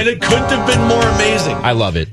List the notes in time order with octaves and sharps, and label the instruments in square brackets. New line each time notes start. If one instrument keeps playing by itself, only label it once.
[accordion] C#3 A#3 C#4 [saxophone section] G3